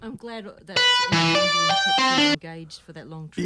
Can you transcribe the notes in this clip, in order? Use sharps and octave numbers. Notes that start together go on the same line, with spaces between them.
B4
E3
D5
G5
C4
D4